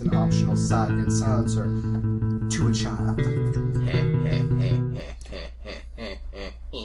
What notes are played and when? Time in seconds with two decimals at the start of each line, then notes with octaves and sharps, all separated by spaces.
0.05 F3
0.12 A2 E3
0.31 A2
0.51 A2
0.70 A2
0.89 A2
1.07 A2
1.26 A2
1.46 A2
1.64 A2
1.84 A2
2.04 A2
2.22 A2
2.42 A2
2.61 A2
2.80 A2
2.99 A2
3.18 B2 D3
3.37 B2
3.56 B2
3.75 B2
3.93 B2 D#3
4.14 B2
4.32 B2
4.51 B2
4.71 B2